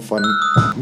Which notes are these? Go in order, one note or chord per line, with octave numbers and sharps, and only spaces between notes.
F#6
E6
F6
D#6
E6